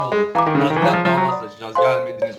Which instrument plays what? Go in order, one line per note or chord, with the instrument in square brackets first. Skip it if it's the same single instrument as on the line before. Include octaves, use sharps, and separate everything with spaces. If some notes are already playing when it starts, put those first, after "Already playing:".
Already playing: [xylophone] D#5 G#5 B5 D6
[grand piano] G#3
[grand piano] E3 [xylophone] F5 A#5 D6
[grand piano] D#3
C#3
D3
D#3
E3
[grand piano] F3 [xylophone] G#4 C#5 F5 A#5 C#6
[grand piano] F3
F3
F#3
[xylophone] D5 F#5 B5 D#6
A4 C5 F5 G#5 C6
C#5